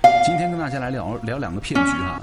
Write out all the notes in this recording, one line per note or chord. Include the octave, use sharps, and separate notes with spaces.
F5
C#4